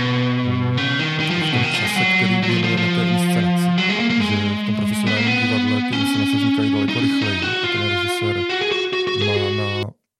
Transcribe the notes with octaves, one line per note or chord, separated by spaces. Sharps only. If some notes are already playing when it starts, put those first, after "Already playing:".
Already playing: B2
C#3
D#3
D#3
F3
D#3
B2
D#3
F3
G#3
F#3
F#3
F3
F3
F3
F#3
G#3
A#3
A#3
G#3
B3
A#3
B3
C#4
D#4
C#4
D#4
F#4
F4
F#4
G#4
F#4
F#4
F#4
G#4
F#4